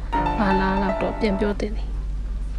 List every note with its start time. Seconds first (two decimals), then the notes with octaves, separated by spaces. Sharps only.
0.13 G2 D3 F3 A#5
0.26 A5
0.38 G#5
0.51 A5
0.64 A#5
0.77 A5
0.89 E5